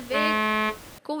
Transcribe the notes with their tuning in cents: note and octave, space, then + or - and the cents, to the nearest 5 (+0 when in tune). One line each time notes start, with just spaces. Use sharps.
A3 -40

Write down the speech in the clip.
ver com